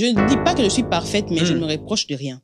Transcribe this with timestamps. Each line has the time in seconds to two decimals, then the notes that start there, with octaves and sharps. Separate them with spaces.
0.16 G#1 F2 D4 F#4 E5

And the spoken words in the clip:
je ne dis pas que je suis parfaite mais je ne me reproche de rien